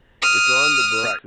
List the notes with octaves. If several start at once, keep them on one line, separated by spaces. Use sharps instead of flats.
D#6 F6